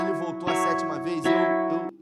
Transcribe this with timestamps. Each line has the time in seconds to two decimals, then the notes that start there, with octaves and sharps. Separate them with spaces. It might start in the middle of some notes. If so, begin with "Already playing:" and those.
Already playing: F#3 E4 C#5
0.47 F#3 E4 C#5
1.24 F#3 E4 C#5